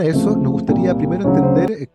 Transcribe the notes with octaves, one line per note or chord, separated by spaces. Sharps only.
C#2 C3 F3 A3 E5
C2 A#2 G3 A#3
D2 C#3 F#3 C#5
C5